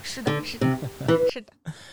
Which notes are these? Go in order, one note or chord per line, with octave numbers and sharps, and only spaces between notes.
D3
C3
E3